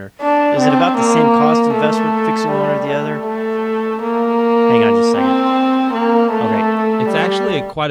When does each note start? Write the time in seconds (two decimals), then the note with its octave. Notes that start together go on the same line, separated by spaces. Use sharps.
0.21 D4
0.59 C4
0.97 A#3
1.73 A3
2.50 G3
2.88 A3
3.26 A3
4.02 A#3
5.17 C4
5.93 A#3
6.32 A3
7.08 G3